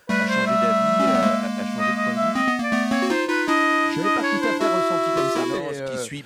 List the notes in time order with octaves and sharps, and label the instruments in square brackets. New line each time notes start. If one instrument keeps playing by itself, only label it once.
[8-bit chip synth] G3 A3 [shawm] B4
[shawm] C5
E5
[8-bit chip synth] C#4
C4
B3
G#3 A#3
[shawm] D#5
D#5
E5
[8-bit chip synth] C4 [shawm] D#5
[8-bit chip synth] B3
[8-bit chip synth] A#3 [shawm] D5
[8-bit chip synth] A3 B3
[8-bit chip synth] A#3 C4 [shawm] C#5
[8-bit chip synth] F#4
[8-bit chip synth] D#4 F4 [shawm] C5
[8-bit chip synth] D#4 F4 [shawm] B4
[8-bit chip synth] D4 E4 [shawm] D#5
[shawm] D#5
C#5
C5
[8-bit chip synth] E4 F#4 [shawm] E5
[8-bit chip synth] F4 G4
E4 F#4